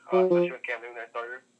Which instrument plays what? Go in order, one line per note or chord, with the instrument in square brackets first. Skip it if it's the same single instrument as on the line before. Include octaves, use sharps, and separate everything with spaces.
[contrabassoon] F#3
F3